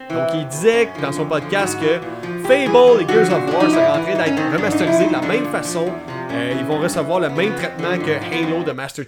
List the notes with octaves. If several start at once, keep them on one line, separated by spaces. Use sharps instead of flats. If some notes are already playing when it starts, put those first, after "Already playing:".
Already playing: C4
E3
E2
B2
F#2 C#4
D3 F3
F2
D3 F3
G#2 F#4
E3
A#2
F3
A2 G4
E3 G#4
F2 G4
D3 F3 F#4
A#2 F#4
F3 D4
D#4
G#2 E4
E3
G#2 D#4
C#4
D#3 C4
G#2 D4
D#4
F3
E4
G2 D#4
D3 F3 D4
A#2
F3
E2
C3 F3
F#2 C#4
C#3 E3
G2
E3
E2
B3
C#3 F3
B3
F2 C4
D3 F3
G#2
F3
B3
F2 C4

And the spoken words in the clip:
Donc, il disait dans son podcast que Fable et Gears of War seraient en train d'être remasterisés de la même façon. Euh, ils vont recevoir le même traitement que Halo de Master